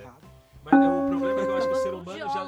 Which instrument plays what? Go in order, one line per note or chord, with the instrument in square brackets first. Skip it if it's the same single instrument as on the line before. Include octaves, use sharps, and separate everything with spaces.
[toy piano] C#4 [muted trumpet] C#5
[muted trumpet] C5